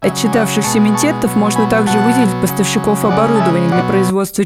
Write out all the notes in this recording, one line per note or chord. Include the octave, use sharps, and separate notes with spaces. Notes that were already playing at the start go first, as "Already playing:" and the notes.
C#3 F#3 E5 G#5
G#5
D5 F#5
B2 G#3 A5 C#6
A5 C#6
B2 F#3
G#5 B5
B2 F#3 F#5 A5
C#3 F#3
C#3 G#3 D5 F#5
A5
E5 G#5
B2 F#3 D5 F#5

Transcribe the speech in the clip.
отчитавшихся эмитентов можно также выделить поставщиков оборудования для производства